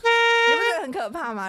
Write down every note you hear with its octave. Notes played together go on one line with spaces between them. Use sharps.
A#4